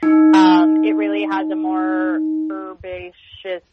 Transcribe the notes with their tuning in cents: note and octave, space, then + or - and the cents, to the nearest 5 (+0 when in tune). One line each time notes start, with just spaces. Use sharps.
D#4 +5